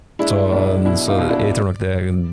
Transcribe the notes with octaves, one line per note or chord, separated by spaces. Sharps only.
G#3 D4 E4
B1 D4
B2 D4 E4
D#4 F4
B2
D4 E4